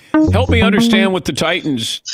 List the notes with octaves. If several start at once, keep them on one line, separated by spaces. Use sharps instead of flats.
D#4
F#2
F2
G3
A#3
A3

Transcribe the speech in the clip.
Help me understand what the Titans.